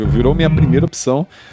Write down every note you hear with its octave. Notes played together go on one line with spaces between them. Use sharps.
F#1
D#3
E1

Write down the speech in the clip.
Virou minha primeira opção.